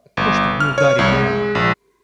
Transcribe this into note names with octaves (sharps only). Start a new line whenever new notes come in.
G1
F6
C#5
C2
G#3
A#1